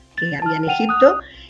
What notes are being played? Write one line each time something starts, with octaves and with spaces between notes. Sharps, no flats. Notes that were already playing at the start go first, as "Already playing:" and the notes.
A6
A5 F6
F#5 G5 D#7 F7
D#6 F#6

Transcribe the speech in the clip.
que había en Egipto,